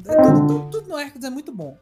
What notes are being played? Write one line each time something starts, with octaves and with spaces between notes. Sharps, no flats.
D#4
C4
D3